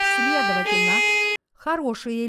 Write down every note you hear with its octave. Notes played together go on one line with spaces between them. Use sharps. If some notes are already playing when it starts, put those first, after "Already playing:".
Already playing: G4
G#4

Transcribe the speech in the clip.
следовательно, хорошие